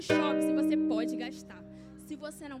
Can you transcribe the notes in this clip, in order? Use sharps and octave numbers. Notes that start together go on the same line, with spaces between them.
G3 D#4 B4